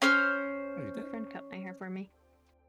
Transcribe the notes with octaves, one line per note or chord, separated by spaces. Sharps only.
C#4 C5 F6